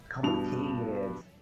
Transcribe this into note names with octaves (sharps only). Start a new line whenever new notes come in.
G2 B2 F7